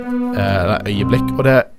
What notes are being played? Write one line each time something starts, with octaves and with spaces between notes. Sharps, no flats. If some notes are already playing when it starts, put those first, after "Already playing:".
Already playing: B3
G1 F#2
C2 B2 C4